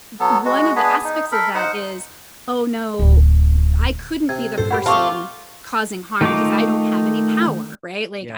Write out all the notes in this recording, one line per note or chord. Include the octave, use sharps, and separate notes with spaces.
F#3 B3 A4
G#3 F#4
B3 D4 G#4 B4
D#4
A4 A#4 B5
D#4 C5 F#5
D1 D2
C3 G#6
G2 A#2 A4 C5
G4 A#4 C#5 F#5 B5
A3 C4 F4 A5 C#6 D6
D#3 A3 D#4 F4 D6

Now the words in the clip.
one of the aspects of that is oh no i couldn't be the person causing harm because i don't have any power right like Yeah.